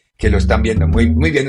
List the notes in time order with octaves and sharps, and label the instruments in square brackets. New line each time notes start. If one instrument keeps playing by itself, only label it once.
[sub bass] C#2 [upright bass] F#2
[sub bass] E2 [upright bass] D#3
[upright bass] A3 A#3